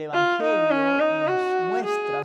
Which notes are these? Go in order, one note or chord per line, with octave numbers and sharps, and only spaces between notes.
F4
D#4
C#4
D#4
F#4
G#4